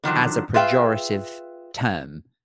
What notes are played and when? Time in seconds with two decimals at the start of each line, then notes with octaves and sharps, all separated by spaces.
0.04 D3 D#3 F3 F#3
0.54 F4 G#4 B4 E5 F5 G5